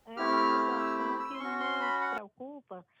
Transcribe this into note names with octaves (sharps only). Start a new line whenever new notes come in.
A3 C4 E4 G4 F6
F6
F6
E6
B5
E6
C6
C#4 F#4 C#6
C6
B5
F#5